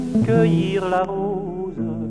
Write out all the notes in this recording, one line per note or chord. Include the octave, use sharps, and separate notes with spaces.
A3
A#2
B2
E3